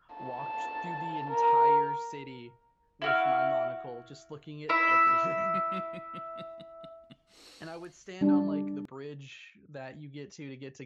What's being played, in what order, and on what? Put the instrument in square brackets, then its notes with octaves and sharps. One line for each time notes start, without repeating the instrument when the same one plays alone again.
[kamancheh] A5
A#4
[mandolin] E4 F#4 F5
E4 E5
[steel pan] G3 D4